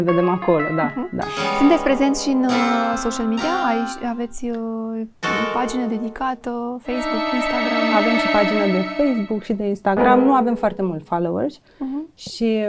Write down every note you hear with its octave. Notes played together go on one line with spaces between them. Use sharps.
C#5
G#4
F4
E5
G#3
G#4
G3 G#3 B3 C#4
C4 E4 F4 G4 A4 C5
C4 F4 G4 A#5
G#3 F#4 A4 A#4
D4 D#4 E5 E6 C#7
G#3 B3 G#4 A#4 B4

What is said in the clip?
vedem acolo. Da, Mhm. da. Sunteți prezenți și în uh, social media? Ai, aveți uh, pagină dedicată, Facebook, Instagram? Avem și pagină de Facebook și de Instagram. Nu avem foarte mulți followers Mhm. și